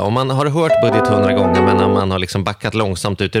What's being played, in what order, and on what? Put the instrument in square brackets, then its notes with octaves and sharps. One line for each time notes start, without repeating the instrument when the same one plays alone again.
[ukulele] E5
[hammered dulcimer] C3 B3
G#4 A4
[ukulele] F#4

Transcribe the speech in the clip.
Om man har hört budget hundra gånger, men man har liksom backat långsamt ut i